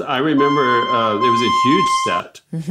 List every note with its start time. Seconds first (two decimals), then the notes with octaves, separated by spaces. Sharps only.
0.37 C6
1.20 C6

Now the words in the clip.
I remember uh, it was a huge set, mm-hmm.